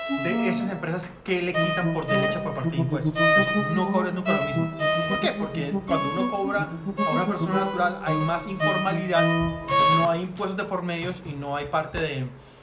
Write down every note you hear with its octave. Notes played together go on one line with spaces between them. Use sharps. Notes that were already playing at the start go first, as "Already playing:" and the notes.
Already playing: E5
C#4
A#3
E3 D#5
E3
G3 D#5
E3
E3
D#3
D#3
E3 D#5
G3
G#3
G#3
G3
G#3
G3 E5
E3
D#3 D#5
E3
G3
G#3
G#3
E3
G3
C#4 C#5
B3
C#4
D#3
E3
G3
G#3 C#5
B3
G#3
E3
G3 B4
D#3 C#5
D#3 D#5
E3
E3 D#5
C#5